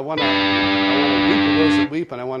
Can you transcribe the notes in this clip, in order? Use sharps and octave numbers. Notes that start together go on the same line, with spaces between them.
D4 B4